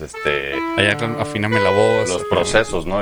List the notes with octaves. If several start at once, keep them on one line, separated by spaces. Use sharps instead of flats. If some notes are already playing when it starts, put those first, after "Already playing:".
A4
E4
D3
B4
G#4